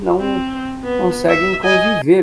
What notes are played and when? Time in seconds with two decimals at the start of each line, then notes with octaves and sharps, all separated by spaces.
0.20 C4
0.84 B3
1.29 E5
1.64 D#5 G#5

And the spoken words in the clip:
não conseguem conviver